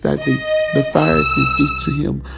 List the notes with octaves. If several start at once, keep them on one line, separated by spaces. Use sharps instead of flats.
D#5
E6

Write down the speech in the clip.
that the, the Pharisees did to him,